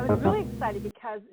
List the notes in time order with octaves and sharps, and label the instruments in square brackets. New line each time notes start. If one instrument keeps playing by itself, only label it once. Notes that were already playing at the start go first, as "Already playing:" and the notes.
Already playing: [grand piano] C#2 B2 A#3
[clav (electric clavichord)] G#2 G#3
G2 G3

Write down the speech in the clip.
was really excited because